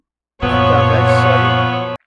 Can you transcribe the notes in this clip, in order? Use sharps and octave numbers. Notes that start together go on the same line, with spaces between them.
F#2 A#2 F3 F#3 B3 C#5